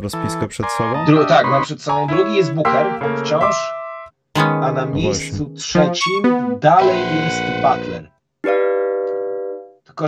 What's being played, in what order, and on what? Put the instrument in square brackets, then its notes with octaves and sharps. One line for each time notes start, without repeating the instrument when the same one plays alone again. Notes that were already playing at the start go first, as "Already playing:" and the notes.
[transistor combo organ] E3 A4
A#4 D5 G#5 C6
D#5 A5 A#5
D4 G4 D#5 E5
C3 D#4 B4 C#5 B5 C6
[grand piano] G#5 A#5
E4 C#5
A#3 G4 C6 E6 B6
C#3 A3 A#3
E5 C6 D6
[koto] D#3 G#3 B3 C#4
[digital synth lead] F3
C#6
B3
[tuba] A#1 [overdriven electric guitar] B4 C5 [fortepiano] E5 G5 B5 [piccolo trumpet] F#5
[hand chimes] D#4 G4 B4 D5 F5